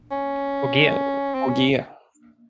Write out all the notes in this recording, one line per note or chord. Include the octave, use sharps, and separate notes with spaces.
C#4
C4
C#4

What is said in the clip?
På G. på G.